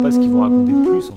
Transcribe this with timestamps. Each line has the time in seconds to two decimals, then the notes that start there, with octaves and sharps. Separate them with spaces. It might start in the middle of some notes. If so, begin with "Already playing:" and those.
Already playing: B3
0.69 C#4
0.86 F#4